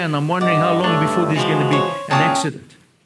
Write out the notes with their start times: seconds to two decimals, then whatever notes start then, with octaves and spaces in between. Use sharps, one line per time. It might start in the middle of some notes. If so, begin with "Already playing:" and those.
0.41 G2 D5 D#5 F#5
0.84 A3 D4 C#5
1.36 E3 F3 G#3 F#4
1.71 C5 C#5
2.11 A#2 E3 G#3 C#4 G5 A5 D6 D#6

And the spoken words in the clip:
and I'm wondering how long before there's going to be an accident.